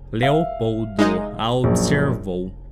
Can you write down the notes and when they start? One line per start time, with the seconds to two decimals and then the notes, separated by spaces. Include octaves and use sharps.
0.22 E5 F5
0.99 G#3 D#4 D#5
1.64 A#1 F#2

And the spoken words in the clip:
Leopoldo a observou.